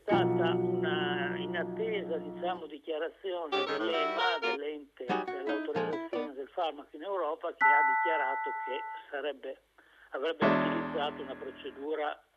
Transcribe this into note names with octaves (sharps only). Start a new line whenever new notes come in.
B1 F3 F#3 C#7
G#2 C#4 G4
G#2 D#3 C#4 A4 A#4 C#5
A2
G3 E4 F#4
A#4
A#3 F4 F#4 A#4
F#3 G3 D#4 F#4 G#4
F#4
D#4 E4
A#2 F3 G#3
E4
B3 D5
A5 E6 F#6 B6
E2 B2 G#3 D4 C#5 E5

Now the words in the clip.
stata una inattesa diciamo, dichiarazione dell'EMA, dell'ente per l'autorizzazione del farmaco in Europa, che ha dichiarato che sarebbe avrebbero utilizzato una procedura